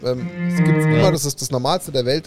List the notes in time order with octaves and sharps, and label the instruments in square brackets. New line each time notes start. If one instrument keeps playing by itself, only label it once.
[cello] F3
D#3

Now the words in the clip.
Ähm, es gibt Ja. immer, das ist das Normalste der Welt.